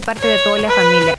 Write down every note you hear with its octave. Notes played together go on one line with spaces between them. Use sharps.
C#5
B4